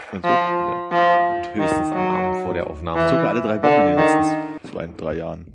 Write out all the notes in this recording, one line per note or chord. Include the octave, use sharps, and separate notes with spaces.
F3
F3
D#3
F#3
E3
D3
D#3